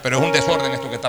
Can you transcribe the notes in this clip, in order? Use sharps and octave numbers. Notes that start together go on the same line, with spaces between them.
C#4 A#4